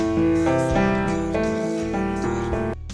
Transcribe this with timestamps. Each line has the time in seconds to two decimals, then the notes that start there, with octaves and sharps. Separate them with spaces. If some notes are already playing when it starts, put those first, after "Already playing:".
Already playing: A2 A3
0.17 E3
0.46 C3
0.75 G3
1.05 E3
1.34 A3
1.63 E3
1.94 G3
2.24 A#2
2.53 A3